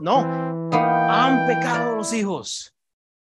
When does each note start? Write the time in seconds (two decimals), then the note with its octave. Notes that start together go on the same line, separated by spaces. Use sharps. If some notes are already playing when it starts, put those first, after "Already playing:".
0.15 E3 C4
0.72 A#3 B3 D#4 G5
1.74 E4 D5